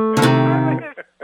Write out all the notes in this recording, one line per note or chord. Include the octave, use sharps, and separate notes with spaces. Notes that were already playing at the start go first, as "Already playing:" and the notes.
Already playing: A3
D3
C3 D#3